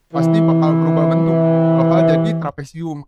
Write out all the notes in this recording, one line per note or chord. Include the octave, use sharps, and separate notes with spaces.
C3 E3